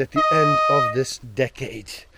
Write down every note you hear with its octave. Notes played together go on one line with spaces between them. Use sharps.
D#5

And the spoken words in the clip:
at the end of this decade